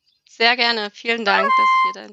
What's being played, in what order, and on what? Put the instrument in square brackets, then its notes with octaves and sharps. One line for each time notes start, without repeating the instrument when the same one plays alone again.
[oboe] F5
A5
E5
C#5
C6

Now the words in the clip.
Sehr gerne. Vielen Dank, dass ich hier sein